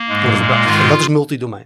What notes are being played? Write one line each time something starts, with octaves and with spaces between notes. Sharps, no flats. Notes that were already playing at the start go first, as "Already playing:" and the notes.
Already playing: A#3
G#2 G#3
A#2 G#3
G#2 D#3 G#3 F4